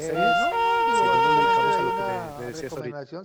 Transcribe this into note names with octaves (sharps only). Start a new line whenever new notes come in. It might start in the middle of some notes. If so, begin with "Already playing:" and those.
F5
A#4